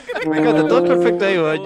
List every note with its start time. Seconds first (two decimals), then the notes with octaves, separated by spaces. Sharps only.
0.24 D#3
0.69 F3